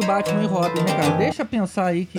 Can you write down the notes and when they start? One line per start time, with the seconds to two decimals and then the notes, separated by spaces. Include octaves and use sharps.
0.01 D#4 C5 C#5 D#5 B5
0.26 E3 F#3
0.62 A4 B4 C5
0.76 D#3 A3
0.87 D3 F3 C4 D4 G4
1.02 G2 D#3 E3 G4 G#5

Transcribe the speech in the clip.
o Batman e Robin, né, cara? Deixa pensar aí que.